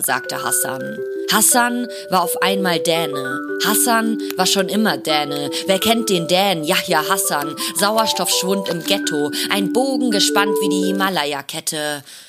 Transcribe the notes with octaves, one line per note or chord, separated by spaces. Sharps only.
F#4 F#6
C5
E6
F#4 F#6
C5
C5 G6
G4
E4
E4
D5 F#6
G4
D5
D5
B4
B4
E4
B4
G4 E6
D5 D6
F#6
D4 E6
G4 F#6
D4 F#6
G4
D4
G4
G4
G4
C5
E4
E4 E6
B4
E4
E4
F#6
A4 E6
E4
D5
D5
D5
D5
G4
D5
C5 D6
E4 E6
E4 C6
E4 B5
D5 A5
F#4 G5
B4 B5
D5 B5
F#4 G6
D4
G6
F#4 F#6
D4
F#4
D4
F#4
D4
D4 F#6
A4
A4 B5
D4
C5 G6